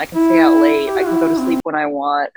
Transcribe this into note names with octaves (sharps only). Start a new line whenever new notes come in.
E4
G4
F#4
E4
C4